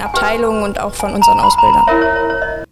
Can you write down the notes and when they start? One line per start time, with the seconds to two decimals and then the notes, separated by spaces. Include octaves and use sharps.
0.06 G#5
0.14 G4 B4 G5
1.00 G#5
1.22 A#5
1.43 B5
1.58 A#5
1.73 A#5
1.87 E4 A#4 C#5 E5
2.01 C#5
2.16 C#5
2.30 C#5
2.42 D#5